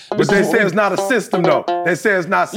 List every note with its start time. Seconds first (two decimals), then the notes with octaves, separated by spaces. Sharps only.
0.12 G#3
0.29 G#3
0.98 G3
1.33 F#3
1.44 F#3
1.51 F3
1.68 F3